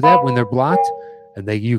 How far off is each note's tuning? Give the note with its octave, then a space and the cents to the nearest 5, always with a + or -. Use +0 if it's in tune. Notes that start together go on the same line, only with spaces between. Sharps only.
B4 +0 F5 +30 B5 +0
A#4 +0 C#5 +0 G5 +45